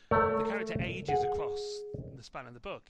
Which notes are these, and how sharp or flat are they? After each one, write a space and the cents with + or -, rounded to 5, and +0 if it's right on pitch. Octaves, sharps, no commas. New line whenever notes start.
A3 +0 A#4 -45 C#5 +40
G#4 +0 F#5 -20